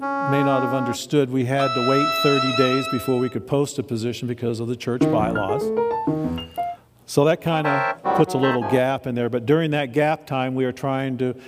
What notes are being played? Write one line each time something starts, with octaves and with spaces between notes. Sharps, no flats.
C#4
E5 E6
D#3
A#1
F6
G#4
A3
A#4
A5
D#3
E2
F7
F5
C4 C#6
A#4 C5 C#5 E5 G5 A5
A2 D#3 F#3 G3 C4 F#4
F#3
D#3 A3 C5 E5 A5 A#5
C3 D#3 F3 G#5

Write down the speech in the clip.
may not have understood, we had to wait 30 days before we could post a position because of the church bylaws. So that kind of puts a little gap in there, but during that gap time, we are trying to